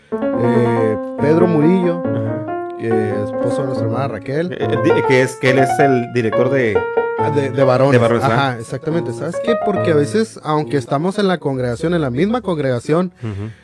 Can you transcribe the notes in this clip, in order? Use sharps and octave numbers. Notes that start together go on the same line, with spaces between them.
A3
C#4
A#2 C4
A#3
A3
A#3
C4
A2 A#3
A3
A#3
C4
A2 C#4
D#4
F4
A2 F#4
C4
C4
C#4
C4
C#4
C4
A2 C#4
A2 F4
C5
A#4
A4
A#2 C#5
F5
F#5
F5
A#2 C#5
A#4
A#4
A2 A4
C#5
A#2 C#5
A#2
C#5
D#5
F5
A2 D#5
A#2